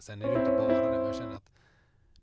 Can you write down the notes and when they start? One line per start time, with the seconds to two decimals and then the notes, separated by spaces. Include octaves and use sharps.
0.24 C#4 C5
0.35 C4 E4
0.46 C#4
0.58 C#4
0.68 C4 E4